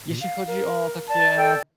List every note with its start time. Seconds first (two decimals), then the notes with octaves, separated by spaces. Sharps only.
0.21 F5
0.48 A#4
1.10 D5 A5
1.38 A4 G5